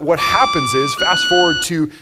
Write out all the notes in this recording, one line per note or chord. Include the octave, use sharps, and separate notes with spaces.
D6
F#6